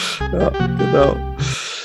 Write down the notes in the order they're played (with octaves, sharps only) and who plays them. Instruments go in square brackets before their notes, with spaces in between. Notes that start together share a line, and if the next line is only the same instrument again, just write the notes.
[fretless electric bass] C2 [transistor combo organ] G#4
[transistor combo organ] G4
G4
[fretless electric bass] C3 F3 A#3 [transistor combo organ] F#4
[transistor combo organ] G4
[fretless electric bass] C2
C3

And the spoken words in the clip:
Ja, genau.